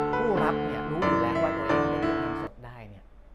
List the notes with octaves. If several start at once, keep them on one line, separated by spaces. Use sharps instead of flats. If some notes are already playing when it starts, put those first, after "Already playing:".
Already playing: D2 D3 F#4 A4
B4
D2 D3
F#2 E3 D5
E5
E2 D3 D5
E4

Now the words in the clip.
ผู้รับเนี่ยรู้อยู่แล้วว่าตัวเองเอาไปขึ้นเงินสดได้เนี่ย